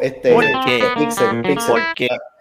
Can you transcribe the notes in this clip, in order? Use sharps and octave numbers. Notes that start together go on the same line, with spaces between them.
E2
A5
C4
B3
B3
A#3
G3
A#2
F#3
A#3
E4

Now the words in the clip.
Este, ¿Por qué? Pixel, Pixel. ¿Por qué?